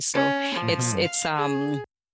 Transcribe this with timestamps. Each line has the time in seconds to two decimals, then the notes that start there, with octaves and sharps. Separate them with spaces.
0.14 C#4
0.54 F3
1.02 F5
1.36 G#4